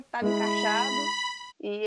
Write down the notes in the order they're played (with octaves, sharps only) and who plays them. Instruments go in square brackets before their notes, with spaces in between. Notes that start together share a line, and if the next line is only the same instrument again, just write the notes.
[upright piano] G#3 E4 [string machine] B5